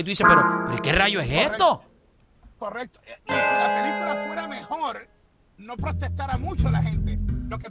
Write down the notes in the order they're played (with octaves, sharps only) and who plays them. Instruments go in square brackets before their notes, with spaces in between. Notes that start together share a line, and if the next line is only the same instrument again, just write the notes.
[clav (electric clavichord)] F3 G#3 A#3 E4 F4
[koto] G#3 B4 C5 [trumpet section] G#4 [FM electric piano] D5 E5 A5
[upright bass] F2
F2
A#2 D#3
F1 G#3
B2